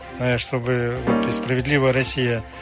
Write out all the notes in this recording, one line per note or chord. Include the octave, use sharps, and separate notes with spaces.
G3 A#3 C#4 D#4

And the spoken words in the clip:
чтобы вот и справедливая Россия,